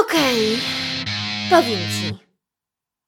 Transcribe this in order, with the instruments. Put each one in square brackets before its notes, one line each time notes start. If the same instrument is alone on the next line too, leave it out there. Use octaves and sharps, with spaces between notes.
[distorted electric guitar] E3 C4
G#2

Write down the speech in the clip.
Okej, powiem ci.